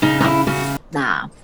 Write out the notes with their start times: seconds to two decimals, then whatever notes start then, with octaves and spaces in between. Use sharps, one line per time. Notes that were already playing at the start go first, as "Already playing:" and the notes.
0.02 C#3 D#4
0.20 D#4
0.25 E4
0.47 C#3 F#4